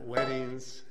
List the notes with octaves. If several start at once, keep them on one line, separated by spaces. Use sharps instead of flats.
E5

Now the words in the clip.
weddings